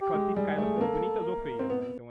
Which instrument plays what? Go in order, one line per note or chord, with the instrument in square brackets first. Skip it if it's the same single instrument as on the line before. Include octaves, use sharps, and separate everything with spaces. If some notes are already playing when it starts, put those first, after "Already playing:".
Already playing: [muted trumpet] G4
[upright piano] G#3
[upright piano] G3 [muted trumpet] G#4
[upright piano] A3
B3
[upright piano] A#3 [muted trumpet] A4
[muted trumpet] A#4
[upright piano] C4
B3